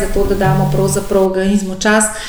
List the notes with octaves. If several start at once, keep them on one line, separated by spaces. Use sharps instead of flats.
C4
C#4
G#3
D3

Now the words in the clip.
Zato, da damo pravzaprav organizmu čas